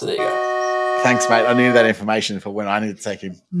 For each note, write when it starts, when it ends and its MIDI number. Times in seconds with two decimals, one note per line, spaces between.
0.18 1.86 66
0.18 1.86 75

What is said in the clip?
There you go. Thanks, mate. I needed that information for when I need to take him.